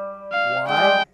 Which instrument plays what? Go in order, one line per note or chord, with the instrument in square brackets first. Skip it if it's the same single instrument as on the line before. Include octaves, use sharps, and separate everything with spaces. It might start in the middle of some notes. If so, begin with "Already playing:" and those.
Already playing: [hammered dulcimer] G3
[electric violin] F5
[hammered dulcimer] G#3 [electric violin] G5
[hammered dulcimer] G3
G#3